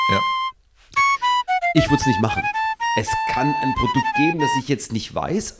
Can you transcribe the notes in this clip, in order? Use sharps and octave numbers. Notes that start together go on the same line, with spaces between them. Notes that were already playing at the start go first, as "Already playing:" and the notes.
Already playing: C6
C#6
B5
F#5
F5
E5
A5
A5
G#5
G5
G#5
A5
A#5
A5
C6
B5
A#5
A5
G#5
A#5